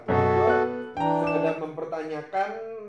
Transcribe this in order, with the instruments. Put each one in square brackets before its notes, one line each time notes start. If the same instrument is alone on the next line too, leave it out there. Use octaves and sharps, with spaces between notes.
[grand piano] F#2 B2 D#5 [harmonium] F#4 A4
[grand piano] B3 F#6
[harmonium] E3 D4 [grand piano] G5 A#5
[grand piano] D6 E7